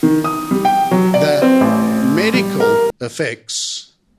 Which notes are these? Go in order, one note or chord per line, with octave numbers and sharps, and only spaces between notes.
D#3
D#6
G3
G5
F#3
D5
C4
A1
G3
A#4